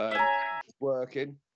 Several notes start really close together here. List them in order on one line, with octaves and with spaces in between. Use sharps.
E5 G#5 A#5